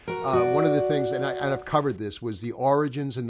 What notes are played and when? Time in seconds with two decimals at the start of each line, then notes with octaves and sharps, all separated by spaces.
0.08 F#4 A#4
0.33 F#4 D5